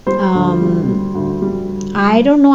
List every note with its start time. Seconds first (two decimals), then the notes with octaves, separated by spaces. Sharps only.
0.07 G3 C5
0.35 D2
0.61 G3
0.88 G3
1.15 D2
1.42 G3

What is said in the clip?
um i don't know.